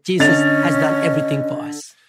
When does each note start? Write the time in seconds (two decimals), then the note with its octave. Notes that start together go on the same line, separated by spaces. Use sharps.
0.20 D3 C#4 D#5 A6 F7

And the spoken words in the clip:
Jesus has done everything for us.